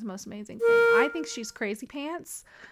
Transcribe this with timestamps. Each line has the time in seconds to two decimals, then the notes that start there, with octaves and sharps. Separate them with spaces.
0.61 A#4